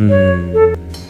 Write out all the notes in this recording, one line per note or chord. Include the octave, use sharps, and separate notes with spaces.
C#5
A4